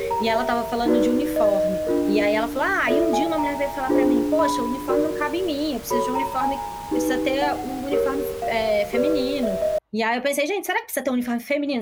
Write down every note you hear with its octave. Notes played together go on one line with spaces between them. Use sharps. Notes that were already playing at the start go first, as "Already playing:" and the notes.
Already playing: G4 A#4 C#5
A#5
E5
D#4 F#4 B4 D5
D#5
D4 F4 A#4
F4 A4 D5 E5
G#5
A#5
D4 F4 G#4 C5
B5
F#4 A#4 D5
F#4 A4 C#5 B5
A#5
G#5
D#4 G4 B4
F#5
G4 A#4 C#5
F5
G4 B4 D5
E5
D#5